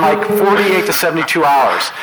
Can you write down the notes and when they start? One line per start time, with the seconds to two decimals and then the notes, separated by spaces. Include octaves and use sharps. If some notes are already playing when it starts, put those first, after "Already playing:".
0.02 G#3
0.11 G4
0.20 A4
0.29 G#3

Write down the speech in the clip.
like 48 to 72 hours.